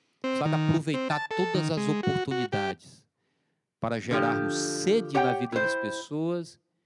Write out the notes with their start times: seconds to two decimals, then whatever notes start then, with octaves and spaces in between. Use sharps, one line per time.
0.24 C4
0.45 D#3
0.94 C4
1.10 A5
1.31 A4
1.54 D#3
1.77 G#3
2.03 F#4
2.31 F#4
2.52 G4
4.11 D3 F3 G4
5.15 G4 C#5 F#5 G5
5.52 E4 C5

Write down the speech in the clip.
sabe, aproveitar todas as oportunidades para gerarmos sede na vida das pessoas